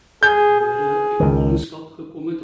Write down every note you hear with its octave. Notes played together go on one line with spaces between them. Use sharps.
G#4 G6
G#4
C#2 D#3